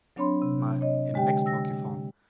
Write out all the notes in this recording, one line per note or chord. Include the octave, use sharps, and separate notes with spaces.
F#3 C4 D4 C#5 B5 C6
C3
C#5 D#5
D3 G#3 G4 G5
E6 A#6